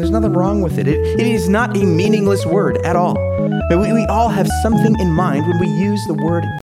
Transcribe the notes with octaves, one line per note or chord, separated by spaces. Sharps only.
D#2 E4
C#3 F#3
D#2
C#3 F#3
E2 A4
B2 G#3
E2
B2 G#3
G#2 G#4
A4
D#3 F#3 G#4
G#2 B4
C#5
D#3 F#3 B4
F#2
D#3 G#3
F#2 C#5
D#3 G#3
F#5
D#2 E5
D#3 G#3
D#2
D#3 G#3
D#2 F#5
C#3 E3 G#3 G#5
D#2 A5
C#3 E3 G#3
A2 A5
G#5
G#3 A5
A2
G#3
A5
G#2 G#5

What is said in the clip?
there's nothing wrong with it. It, it is not a meaningless word at all. I mean, we, we all have something in mind when we use the word